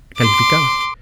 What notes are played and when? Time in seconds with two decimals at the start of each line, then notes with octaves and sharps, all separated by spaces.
0.17 C6 D6